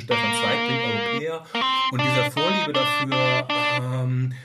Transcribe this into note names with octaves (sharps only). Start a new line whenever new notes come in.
A#3
A#3
C4
D4
D#4
D4
D4
D4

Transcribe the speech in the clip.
Stefan Zweig bringt, Europäer. Und dieser Vorliebe dafür, ähm,